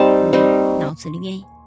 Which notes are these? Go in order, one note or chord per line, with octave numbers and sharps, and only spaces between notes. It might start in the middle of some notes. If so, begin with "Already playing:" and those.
Already playing: G3 C4 D#4 A5
G3 C4 D#4